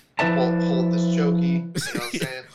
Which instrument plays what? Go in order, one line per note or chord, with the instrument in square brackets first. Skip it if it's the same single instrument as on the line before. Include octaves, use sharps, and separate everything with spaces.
[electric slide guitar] F3 E4 B4 D5 E5 A5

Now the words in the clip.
Hold hold this chokey. You know what I'm saying?